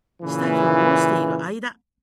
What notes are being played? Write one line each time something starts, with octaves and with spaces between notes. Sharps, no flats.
A#2 C#3 E3